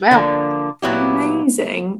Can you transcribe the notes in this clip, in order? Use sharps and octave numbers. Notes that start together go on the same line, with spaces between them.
D3 F3 A#3
A#2 F#3 B3 E4 G4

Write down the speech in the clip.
well. Amazing.